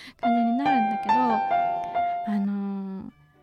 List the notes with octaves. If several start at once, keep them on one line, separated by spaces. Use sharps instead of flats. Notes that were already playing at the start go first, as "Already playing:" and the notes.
F5
G5
A5
G5
F5
F5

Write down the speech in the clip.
感じになるんだけどあのー、